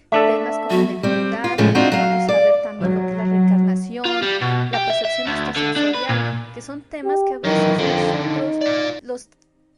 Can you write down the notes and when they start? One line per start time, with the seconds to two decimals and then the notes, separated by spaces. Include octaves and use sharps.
0.12 A3 D4 A4 E5
0.70 F#3 B3 F#4
1.03 G3 C4
1.44 F4
1.58 A2 C#3 F3 G#3 C#4
1.75 C4 D4 D#4 F4 F#4
1.92 F#3 F5
2.29 D5
2.82 F#3
4.05 F4
4.22 G3
4.41 B2
4.74 G4
4.90 E5
5.05 E5
5.27 D2
5.56 D3
5.76 D4
5.94 B4
6.09 A#2
7.04 G4
7.44 F#2 D#3 E3
7.78 F2 D3 D#3
8.24 D#4
8.61 F4 D5